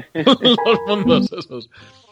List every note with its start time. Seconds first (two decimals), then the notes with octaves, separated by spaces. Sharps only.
0.58 A#4 G#5 B5
1.05 G3 B3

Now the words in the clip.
los mundos esos.